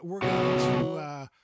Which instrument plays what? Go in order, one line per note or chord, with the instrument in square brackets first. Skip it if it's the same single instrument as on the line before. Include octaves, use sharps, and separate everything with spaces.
[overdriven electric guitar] C#2 B2 [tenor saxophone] F#3